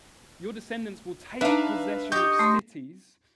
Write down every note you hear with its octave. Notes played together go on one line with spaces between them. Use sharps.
D4 D#4 B4 E5 F5 A5
G4 D#5 C#6 G6
A3 C6